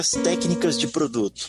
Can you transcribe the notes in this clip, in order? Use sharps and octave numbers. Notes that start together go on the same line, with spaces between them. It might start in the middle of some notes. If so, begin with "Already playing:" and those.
A#3 C#4 B4